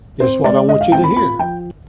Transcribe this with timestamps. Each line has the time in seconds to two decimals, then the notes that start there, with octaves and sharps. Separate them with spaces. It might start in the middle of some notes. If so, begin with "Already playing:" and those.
0.20 C4 C5
0.44 G#3 D5
0.68 G#3 D#5
0.81 F5
0.92 C4 G5
1.03 B5
1.16 F4 B5
1.39 F3 G5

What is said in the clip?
is what I want you to hear.